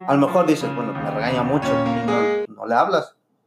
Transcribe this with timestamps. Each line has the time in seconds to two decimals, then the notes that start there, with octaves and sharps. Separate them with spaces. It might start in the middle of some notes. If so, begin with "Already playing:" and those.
Already playing: F#3
0.27 F3
0.61 C#3
0.95 D#2
1.29 C#3
1.62 A#2 C#4 C#5
1.86 A#3 A#4
1.96 A#3
2.08 G#3 G#4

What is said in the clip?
A lo mejor dices, bueno, me regaña mucho y no, no le hablas.